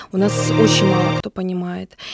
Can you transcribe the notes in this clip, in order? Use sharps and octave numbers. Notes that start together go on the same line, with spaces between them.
D#2 A#2 D#3 C5 A#5 D6